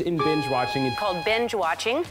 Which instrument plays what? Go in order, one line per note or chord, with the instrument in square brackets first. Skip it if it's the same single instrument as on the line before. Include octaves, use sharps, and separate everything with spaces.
[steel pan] G#4 D6 [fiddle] G#5